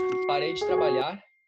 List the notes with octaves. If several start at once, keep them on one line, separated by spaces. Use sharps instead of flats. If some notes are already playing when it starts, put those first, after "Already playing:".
Already playing: F#4
G#4
F#4
G#4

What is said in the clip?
parei de trabalhar